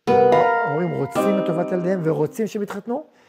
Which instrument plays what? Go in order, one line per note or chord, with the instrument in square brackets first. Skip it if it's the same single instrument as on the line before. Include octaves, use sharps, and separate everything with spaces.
[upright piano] C2 A#4 [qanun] B3
[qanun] A#4 [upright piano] F5 B5
[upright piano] G3 D#4 D6 [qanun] C4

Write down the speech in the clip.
ההורים רוצים את טובת ילדיהם ורוצים שהם יתחתנו,